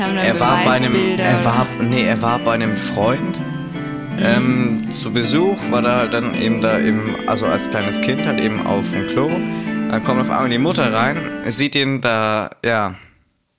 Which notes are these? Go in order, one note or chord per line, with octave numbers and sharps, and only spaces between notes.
F3 B3 E4
D3 A3 E4 B4
A3 E4 A4
B2 A3 C4
B3 E4 G4
F3 A3 C4
F3 B3 D4 A4 D5
C3 G3 B3 D4
E3 G3 B3 E4 A4
D3 F3 C4
C3 G3 D4 A4 E5
D3 F3 A3
D3 A3 D4 F4
C3 F3 B3 F4
A3 D4 F4 B4 E5
A2 F3 A3 D4 G4
B3 D4 G4 C5 E5
F3 A3 E4 B4
A3 D4 G4
B3 F4 A4
G3 C4 E4
A3 D4 G4 D5
A3 D4 G4 D5
A2 F3 C4 F4
B3 E4 B4 E5
E3 A3 E4 G4
A3 D4 A4
E3 A3 D4
C3 E3 B3
A3 C4 G4 B4
G3 D4 A4 D5